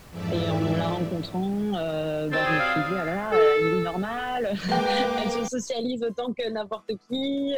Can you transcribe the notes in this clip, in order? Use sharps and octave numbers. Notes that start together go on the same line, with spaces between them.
F2 G#2 E3 F3 D5 E5
F#3 G3 C4 A5
G#4
F5
A4
G#3 A#3 B4 G5 D6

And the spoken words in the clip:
Et en la rencontrant, euh, bah, je me suis dit, ah là là, elle a une vie normale, elle se socialise autant que n'importe qui.